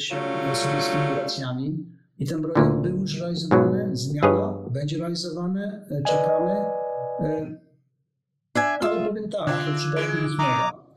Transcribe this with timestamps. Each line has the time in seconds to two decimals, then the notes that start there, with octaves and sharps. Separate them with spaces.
0.11 F#3 G3 A3 F4
2.55 D2 A#2 D3
3.51 G#2 B2 F#3
4.23 G2 G#4 B4 C#5
6.05 B4 D5 D#5 G#5
8.55 D4 E5 G#5
8.82 F4 E5
9.47 D3 C4 D4 F4 E5 D6 F#6 G#6
9.67 E6
9.96 E3 G#3 D7
10.39 D#3 A#5 D6 D#6 D#7